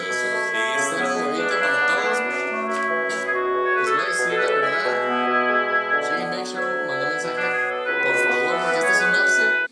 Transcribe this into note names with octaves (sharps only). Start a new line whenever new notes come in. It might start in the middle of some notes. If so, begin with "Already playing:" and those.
Already playing: E4
B2
A3
A3
C#3
B3
G#3
E2 D4
E4
C#3 D4
B3
E4
E3 D4
F#2
A3
F#2 E4
E3
F#2
G#4
B2 F#4
E2
C#5
A3 B4
A4
E2 G#4
B2
A4
E2 B4
A4
G#3 E4
B2
B3
B2
G#3
B2
D3
B3
F#3
D2 E4
D3
E4
B3
B2 E4
B3 D4
G#4
F#3
A4
C#2 B4
B2
B3
E3 A4
A4
B4
B3
C#5
G#3
B4
F#2
E3